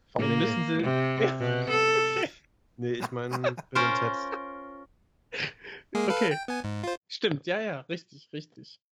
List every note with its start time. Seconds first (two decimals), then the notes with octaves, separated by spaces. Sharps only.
0.19 A#3
0.83 C3
1.39 B2
1.70 A4
3.75 C#4 F4 A#4 C5
5.95 G#3 A#3 G#4
6.10 A4 B4 F5
6.31 G5
6.48 B3 G#5
6.64 G#2
6.84 F4 C5